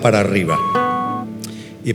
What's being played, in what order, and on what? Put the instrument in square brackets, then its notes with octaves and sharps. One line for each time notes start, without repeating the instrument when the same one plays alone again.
[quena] C#6
[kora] B3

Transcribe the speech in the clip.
para arriba y